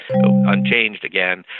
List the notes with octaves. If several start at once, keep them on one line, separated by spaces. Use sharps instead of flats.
C3 G3 C5